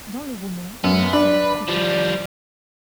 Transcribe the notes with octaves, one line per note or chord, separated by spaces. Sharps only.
F#2 B3
D4 B4
F3 G3